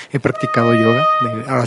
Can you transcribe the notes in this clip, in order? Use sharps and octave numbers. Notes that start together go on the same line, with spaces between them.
D#5